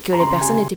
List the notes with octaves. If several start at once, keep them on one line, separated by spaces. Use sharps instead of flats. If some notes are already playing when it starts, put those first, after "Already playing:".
A#5
C#3 C6
G3 G#5